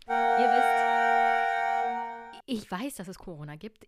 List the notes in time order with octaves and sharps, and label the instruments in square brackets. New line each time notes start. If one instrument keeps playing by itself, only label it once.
[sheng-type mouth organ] A#3 A#4 F#5 G5